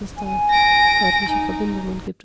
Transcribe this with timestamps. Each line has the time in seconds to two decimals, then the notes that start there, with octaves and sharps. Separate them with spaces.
0.17 G#5
0.51 A#6 D7
1.29 D#4